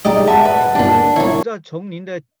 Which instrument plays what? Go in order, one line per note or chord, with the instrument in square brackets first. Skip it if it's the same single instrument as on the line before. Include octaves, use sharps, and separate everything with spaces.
[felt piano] G#3 [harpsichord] D#4 G4 D#5 [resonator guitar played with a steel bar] D5
[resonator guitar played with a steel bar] E5 [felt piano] F#5 A5
[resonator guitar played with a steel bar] B4
[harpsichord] G2 A#2 [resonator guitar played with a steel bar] D4
[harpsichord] A#3 E4 [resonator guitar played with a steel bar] C#5